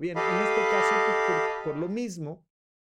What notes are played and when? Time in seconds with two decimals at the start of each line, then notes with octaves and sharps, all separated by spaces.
0.16 G4 A4 D#5 F5 B5